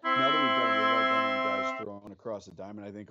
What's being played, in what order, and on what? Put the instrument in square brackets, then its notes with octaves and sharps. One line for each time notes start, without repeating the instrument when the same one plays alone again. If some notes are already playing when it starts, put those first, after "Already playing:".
[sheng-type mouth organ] C4 E5 C6 [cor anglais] E4